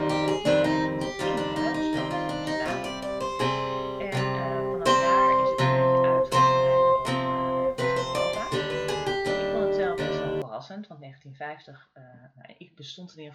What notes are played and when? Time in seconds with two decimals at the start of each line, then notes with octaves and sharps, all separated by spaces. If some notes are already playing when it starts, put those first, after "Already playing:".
Already playing: F2 D#3 G3 C4
0.09 G4
0.28 G#4
0.45 F2 D#3 G3 C4 D4
0.64 D#4
1.01 G4
1.19 F2 D#3 G3 C4 F4
1.37 D4
1.56 D#4
1.74 D#4
1.93 F2 D#3 G3 C4
2.11 F4
2.29 D4
2.47 D#4
2.65 C3 G3 C4 F4
2.84 D5
3.02 D5
3.20 C5
3.39 C3 G3 C4 G#4
4.12 C3 G3 C4
4.85 C3 G3 C4 C5
5.58 C3 F3 C4
6.31 C3 F3 C4 C5
7.05 C3 F3 C4
7.78 C3 F3 C4 B4
7.96 C5
8.15 D5
8.33 C5
8.51 D#2 D3 G3 D4 G4
8.70 B4
8.88 G#4
9.06 G4
9.25 D#2 D3 G3 D4
9.98 D#2 D3 G3 D4